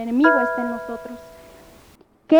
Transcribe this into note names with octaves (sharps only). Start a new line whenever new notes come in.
B4 E5 B5 F6 G#6